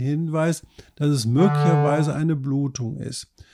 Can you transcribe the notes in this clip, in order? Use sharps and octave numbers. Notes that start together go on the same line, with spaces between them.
D3